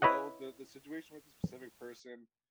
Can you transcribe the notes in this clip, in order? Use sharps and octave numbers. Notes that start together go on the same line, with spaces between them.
E4 B4 C#5 D#5 F#5